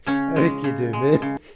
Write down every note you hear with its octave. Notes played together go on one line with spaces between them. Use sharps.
C#3 C#4
G#3
C#3
G#3
C#3